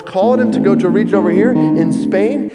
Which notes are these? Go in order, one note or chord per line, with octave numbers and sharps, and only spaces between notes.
A2
A2
G#1
D#2
A#1
G#2
G1
D#3
F1
D2
G#2